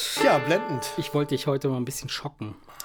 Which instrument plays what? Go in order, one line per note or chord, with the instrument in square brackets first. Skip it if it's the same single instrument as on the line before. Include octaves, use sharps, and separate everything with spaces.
[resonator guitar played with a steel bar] D4 G#4 A4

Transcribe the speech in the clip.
Ja, blendend. Ich wollte dich heute mal ein bisschen schocken